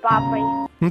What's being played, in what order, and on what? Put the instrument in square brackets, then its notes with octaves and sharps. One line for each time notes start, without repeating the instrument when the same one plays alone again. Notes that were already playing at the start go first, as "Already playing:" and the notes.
[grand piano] C#3 A#5